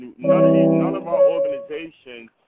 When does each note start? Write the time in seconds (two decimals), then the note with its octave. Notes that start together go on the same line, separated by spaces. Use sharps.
0.24 E3 G3 C4 C#5
1.13 C#5